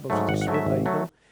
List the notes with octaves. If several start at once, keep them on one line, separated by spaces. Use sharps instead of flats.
G#2 F#3 A3
G#1 F#5
F#5
G#2 F#3 A3
E5
G#1
F#3 A3